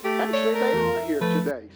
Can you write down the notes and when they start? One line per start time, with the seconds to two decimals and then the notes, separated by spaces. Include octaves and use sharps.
0.04 A3 G4
0.33 C#5 D5
0.55 A#4
0.73 E2 A4
0.96 E5
1.21 F3 A3 B4